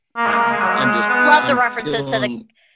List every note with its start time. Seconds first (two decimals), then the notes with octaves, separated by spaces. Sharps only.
0.17 A#3
0.27 G#3
0.34 A#3
0.51 G#3
0.62 F#3
0.69 G#3
0.86 G#3
1.09 B3